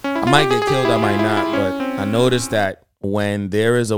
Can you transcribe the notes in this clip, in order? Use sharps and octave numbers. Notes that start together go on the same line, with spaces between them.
C#4
E4
F4
G4
G#4
G#4
G4
E4
F4
E4
E4
C#4
C4